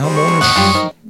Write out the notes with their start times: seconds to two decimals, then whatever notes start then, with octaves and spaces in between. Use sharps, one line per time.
0.03 G3 G#3 C5
0.16 C#6
0.28 D3
0.41 D#2 A2 C3 F#5 D#6
0.56 F#2 G3 D4 F4 G4
0.74 D#3 D#4 A#4 C5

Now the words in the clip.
harmonisch